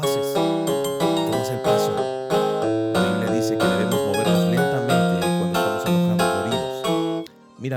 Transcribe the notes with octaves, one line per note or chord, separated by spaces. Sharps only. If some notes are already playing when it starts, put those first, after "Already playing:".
C#3 C#6
E3 G3
C#3 C6
C6
E3 G3 B5
A#5
C3 B5
D#3 G#3 C4
C3
D#3 G#3 C4
A2
F#3 B3 D4 F4
A2
F#3 B3 D4 F4
C#3 C6
G#5
F3 A#3 D#4
G5
C#3 F#5
F3 A#3 D#4 F5
F3 G#5
A3 C4 F4 A5
F3 A5
A3 C4 F4 G#5
C3 A#5
E3 A3 C#6